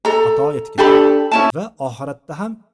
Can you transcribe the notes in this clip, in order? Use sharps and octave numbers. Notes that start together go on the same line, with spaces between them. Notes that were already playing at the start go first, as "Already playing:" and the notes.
A4 A#5
D4 G4 A4 B5
C#4 E4 A5